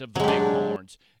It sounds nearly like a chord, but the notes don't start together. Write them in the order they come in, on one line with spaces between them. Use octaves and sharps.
F#3 G#3 G4 D4